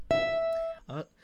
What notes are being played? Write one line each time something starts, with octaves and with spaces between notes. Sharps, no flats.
E5